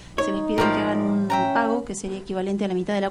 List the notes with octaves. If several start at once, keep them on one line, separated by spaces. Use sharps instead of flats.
D#4 C#5
A2 F3 A#4 D5
C#4 E5 G5 A#5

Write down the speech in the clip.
se les piden que hagan un pago que sería equivalente a la mitad de la